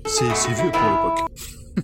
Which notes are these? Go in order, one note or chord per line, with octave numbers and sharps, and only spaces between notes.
A4
G#4
B2 A3 F#4
F#4
E4
D#3 G#3 B3 E4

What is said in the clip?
C'est c'est vieux pour l'époque.